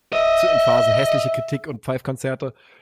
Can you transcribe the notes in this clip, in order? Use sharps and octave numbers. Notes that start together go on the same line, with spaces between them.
D#5 E5